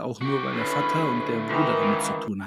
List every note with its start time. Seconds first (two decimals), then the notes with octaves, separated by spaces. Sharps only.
0.21 F#4 G4
0.51 D2 A2 C#4 B4
1.48 D#3 E3
1.82 C#2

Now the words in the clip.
auch nur, weil der Vater und der Bruder damit zu tun